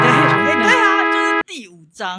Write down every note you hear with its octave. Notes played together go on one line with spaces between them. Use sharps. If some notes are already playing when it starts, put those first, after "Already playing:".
Already playing: C3 D#3 E4 G#4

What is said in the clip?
对，哎，对啊，就是第五章。